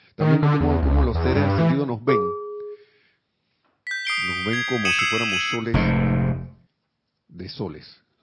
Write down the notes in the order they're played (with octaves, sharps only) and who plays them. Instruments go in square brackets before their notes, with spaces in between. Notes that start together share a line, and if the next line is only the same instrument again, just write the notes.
[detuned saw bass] D#3
D3
E2
C#2
E2
G2
E3
[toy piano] G#4
[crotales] G6 B6
D#6 C7 D7 G7
G#6
D#6 C#7 D#7 E7 F#7
E6 G#6 C7 C#7
D#7 E7 F#7
[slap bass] F1 G#2